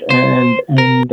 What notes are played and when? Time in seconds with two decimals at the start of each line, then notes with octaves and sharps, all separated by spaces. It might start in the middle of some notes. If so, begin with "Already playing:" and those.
0.10 C5
0.78 A#4